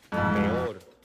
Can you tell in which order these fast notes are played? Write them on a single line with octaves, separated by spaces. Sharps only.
F2 F3 G#2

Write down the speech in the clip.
peor